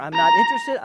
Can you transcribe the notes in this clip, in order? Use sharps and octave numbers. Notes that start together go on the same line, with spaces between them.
A#5